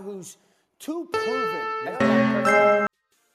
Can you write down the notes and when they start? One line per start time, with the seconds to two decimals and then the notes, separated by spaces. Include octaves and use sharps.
1.14 A4
2.00 C3 A3 C#5 A#6
2.45 G#3 E6 G6 C7